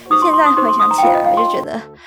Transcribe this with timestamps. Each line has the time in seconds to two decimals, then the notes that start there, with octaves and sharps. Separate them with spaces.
0.10 D#4 G4 C5 D#6
0.22 C6
0.33 C6
0.46 D#6
0.57 D#4 G4 C5 C6
0.68 C6
0.80 D#6
0.91 A#5
0.98 G5
1.03 F4 C5 F5
1.15 D#5
1.25 F5
1.37 C6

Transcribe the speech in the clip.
现在回想起来，我就觉得